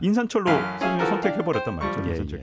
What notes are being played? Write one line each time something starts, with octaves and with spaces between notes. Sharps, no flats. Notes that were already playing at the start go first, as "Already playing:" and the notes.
A1 F#2 C#4 F5
C#4 G#4 E5 F5 G#5
E3 F3 F#4 A4 A#4
D4 D5 F5 G5
C5 G5
F3 G3 C#6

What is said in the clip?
인산철로 선택해버렸단 말이죠. 예, 인산철 예.